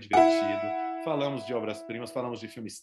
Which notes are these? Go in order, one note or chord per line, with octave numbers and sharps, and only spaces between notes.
E4 F#5